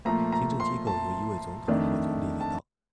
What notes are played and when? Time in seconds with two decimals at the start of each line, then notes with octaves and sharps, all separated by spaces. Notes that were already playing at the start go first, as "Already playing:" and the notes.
0.05 A#2 F3 A3 A#5
0.32 A#5
0.60 C6
0.87 A5
1.68 F2 D#3 A3 D4
2.41 A5